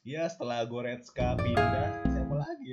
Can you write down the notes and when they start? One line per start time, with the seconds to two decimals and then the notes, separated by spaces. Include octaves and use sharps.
1.18 D1 A#1 E2
1.39 G2 D5
1.57 E4 G#4 F5
2.05 B1 E3 A3 C4
2.30 D3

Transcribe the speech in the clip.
Iya, setelah Goretzka pindah, siapa lagi